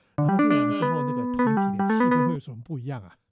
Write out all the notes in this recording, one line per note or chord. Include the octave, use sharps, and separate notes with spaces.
D3
G3
D4
D4
B3
B3
A3
G3
G3
A3
B3
B3